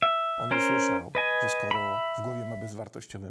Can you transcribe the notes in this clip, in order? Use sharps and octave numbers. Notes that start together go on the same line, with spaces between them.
E5
C#4 A#4 C5
B4 D#5 G#5
E5 B5